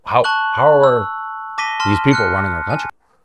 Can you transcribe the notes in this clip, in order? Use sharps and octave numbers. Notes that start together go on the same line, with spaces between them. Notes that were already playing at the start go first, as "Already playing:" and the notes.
A5 C#6 F#6 F#7
E6
A5 D6 A#6 B6 D#7 G7
A5 C6 F6
F6 F#6 C#7
G#5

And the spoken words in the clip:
How how are these people running our country?